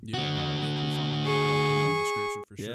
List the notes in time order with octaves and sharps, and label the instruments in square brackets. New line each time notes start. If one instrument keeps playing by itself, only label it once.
[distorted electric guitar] D3 F#4
[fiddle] G#4 C#6